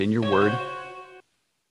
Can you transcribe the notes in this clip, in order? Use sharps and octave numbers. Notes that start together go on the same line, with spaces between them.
C#5
C5
F#4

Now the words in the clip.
in your word.